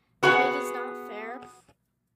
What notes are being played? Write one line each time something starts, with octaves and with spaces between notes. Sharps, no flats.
B3 F#4 G#4 F#5